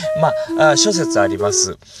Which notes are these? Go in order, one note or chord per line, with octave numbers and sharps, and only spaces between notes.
D#5
E4
E4
G#4
F#4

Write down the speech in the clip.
まあ、諸説あります。